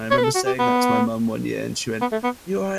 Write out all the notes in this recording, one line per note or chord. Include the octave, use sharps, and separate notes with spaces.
C#5
B4
A4
F#4
G4
B3
B3
A3
B3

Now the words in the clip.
I remember saying that to my mum one year and she went, you all right?